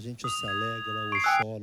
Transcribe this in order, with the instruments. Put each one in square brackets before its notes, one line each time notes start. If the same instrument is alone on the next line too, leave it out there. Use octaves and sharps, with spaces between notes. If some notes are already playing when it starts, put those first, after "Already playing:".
[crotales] D#6 F7
G#6 F7
[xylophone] C#6 [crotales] C7 D7
[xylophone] G5 G#5 E6 [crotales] F#6